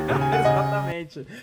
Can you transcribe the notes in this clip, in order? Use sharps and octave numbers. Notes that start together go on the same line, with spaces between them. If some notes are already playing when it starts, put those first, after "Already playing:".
Already playing: D#2
C#3
G#5
F#5
C#3 D#5 G#5